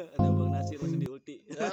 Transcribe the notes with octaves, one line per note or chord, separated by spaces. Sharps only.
G2 D#3 G#3 C4 F4
C#3 E3